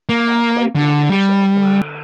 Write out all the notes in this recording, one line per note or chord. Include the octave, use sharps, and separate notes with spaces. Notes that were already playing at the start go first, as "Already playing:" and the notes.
A#3
D3
G3